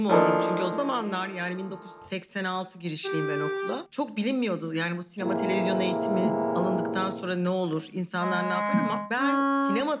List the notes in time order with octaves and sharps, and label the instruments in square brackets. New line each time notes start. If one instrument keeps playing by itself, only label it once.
[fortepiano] E3 F3 A3 A#3 D4 D#4
[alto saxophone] G4
[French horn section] A2 C3 E3 G#3 A#3 E4
[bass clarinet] G#3
C#4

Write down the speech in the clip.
mu olayım? Çünkü o zamanlar yani 1986 girişliyim ben okula. Çok bilinmiyordu. Yani bu sinema televizyon eğitimi alındıktan sonra ne olur? İnsanlar ne yapar ama ben sinema